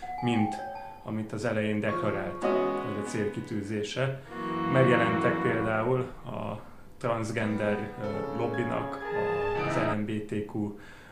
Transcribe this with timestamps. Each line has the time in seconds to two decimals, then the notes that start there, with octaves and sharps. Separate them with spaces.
0.02 F#5
0.18 G#5
0.36 G5
0.59 C#5
0.75 A5
1.88 F3 C#6
2.42 G#3 B3 C#4 F#4 D#5
3.06 B3
4.32 F#2 E3 A#3 F#4
7.40 G3 B3
8.04 C#3 A4
8.54 G#6
9.01 G#4 A#4 A5 G#6
9.55 C#2 G#2 E3 D#4 D#5 E5 D7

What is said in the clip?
mint amit az elején deklarált, hogy a célkitűzése. Megjelentek például a transgender lobbinak, az LMBTQ